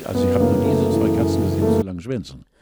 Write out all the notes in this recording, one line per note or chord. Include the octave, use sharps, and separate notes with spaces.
F#2 B3
C#3 E3 A#3
F#2 A3
C#3 E3
F#2
C#3 E3
A3
A#3